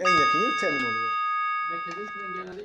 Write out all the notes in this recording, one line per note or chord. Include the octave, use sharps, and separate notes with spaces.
D#6 G#6 C#7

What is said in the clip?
En yakın yer tenim oluyor. Mekke'deyken genelde